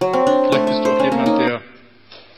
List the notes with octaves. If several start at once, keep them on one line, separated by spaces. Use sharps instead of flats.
F#3
C4
D4
A3
E5
C5
C#4
A#3
D#4